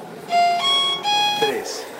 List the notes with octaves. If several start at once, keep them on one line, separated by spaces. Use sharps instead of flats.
F5
C#6
G#5